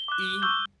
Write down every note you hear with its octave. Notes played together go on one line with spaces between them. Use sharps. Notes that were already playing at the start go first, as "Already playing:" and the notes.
Already playing: G7
D6 F#6
C#6 E6 G6 G7